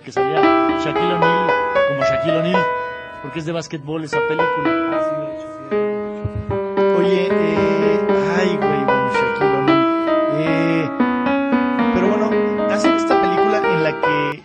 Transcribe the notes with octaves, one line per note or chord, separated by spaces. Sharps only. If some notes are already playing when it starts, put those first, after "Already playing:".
G4
G4
E4
E4
G#4
B4
B4
C#5
E5
D#5
B4
A#4
B4
E4
D#4
G#3
G3
G3
G3
G#3
G3
G#3
G3
G#3
G4
B4
A#4
G4
E4
D#4
C#4
B3
C#4
B3
A#3
G#3
G#3
D#4
E4
G4
G4
A#4
B4